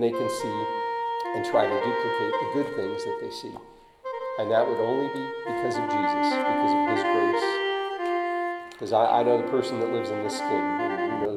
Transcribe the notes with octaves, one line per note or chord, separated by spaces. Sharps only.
C5
A#4
F4
D4
G4
C5
A#4
C5
A#4
C5
A#4
C5
C5
A#4
F4
D4
D4
D4
C4
D4
F4
G4
F4
A#4
G4
G4
F4
D4
C4
D4
C4
D4
F4
G4
F4
D4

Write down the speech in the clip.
they can see and try to duplicate the good things that they see. And that would only be because of Jesus, because of His grace. Because I, I know the person that lives in this skin, and you know